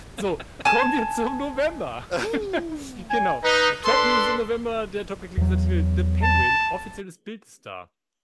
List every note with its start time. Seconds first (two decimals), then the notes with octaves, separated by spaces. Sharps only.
0.65 G#5 A5
3.10 G#5
3.44 D#4 B4
3.84 D4 A4 B4 C6
5.37 E2 F#3
6.23 A5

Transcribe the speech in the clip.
So, kommen wir zum November. genau. Top News im November, der top geklickte Artikel The Penguin. Offizielles Bild ist da.